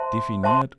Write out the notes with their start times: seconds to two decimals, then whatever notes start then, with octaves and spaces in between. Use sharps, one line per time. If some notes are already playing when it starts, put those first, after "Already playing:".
Already playing: C5 E5 A5 C6
0.43 C5 E5 A5 C6